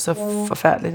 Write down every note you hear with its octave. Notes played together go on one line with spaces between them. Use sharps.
G#3